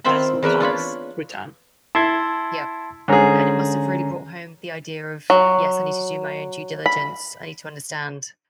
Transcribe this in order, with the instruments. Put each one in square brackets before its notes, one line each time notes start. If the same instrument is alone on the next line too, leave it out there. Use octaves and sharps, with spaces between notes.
[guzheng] D#3 C4 F4 C5 E5 B5
E2 A#4 B4 E5
D4 F4 C#5 B5
[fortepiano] E4 [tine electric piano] A5 C6 G#6
[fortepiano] G#2 G#4 [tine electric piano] D3 C#4 A#5
[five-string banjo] F#3
B5